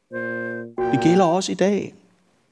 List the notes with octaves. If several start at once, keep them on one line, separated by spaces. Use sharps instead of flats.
A#2 C5
A#2 F#4 G5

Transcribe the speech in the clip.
Det gælder også i dag.